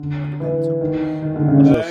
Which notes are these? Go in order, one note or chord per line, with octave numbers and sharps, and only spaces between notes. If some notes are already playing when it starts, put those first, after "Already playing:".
Already playing: D3
E3
D#3
D#3
D3
C#3